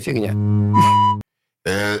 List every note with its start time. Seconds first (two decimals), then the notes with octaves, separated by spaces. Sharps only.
0.12 G#2
0.74 B5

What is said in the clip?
фигня. Э,